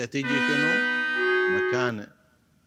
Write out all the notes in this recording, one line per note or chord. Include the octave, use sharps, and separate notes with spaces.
B3 D#4 B4
F#4 G#4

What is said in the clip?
تجي شنو؟ مكانه.